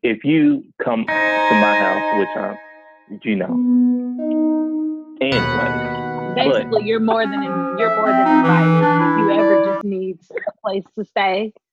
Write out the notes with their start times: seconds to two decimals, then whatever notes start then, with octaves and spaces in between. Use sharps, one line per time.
1.08 D#4 C5 G#5
3.49 B3
4.18 D#4
5.32 D#2 B2 B3 F#5 B5
7.24 C#4
7.44 F3
7.79 E5
8.05 C4
8.26 D#4
8.43 E3
8.81 D4
8.99 E4
9.38 D5
9.64 G3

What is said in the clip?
If you come to my house, which I'm, you know. Anyway, Basically, you're more than in, you're more than invited. If you ever just need a place to stay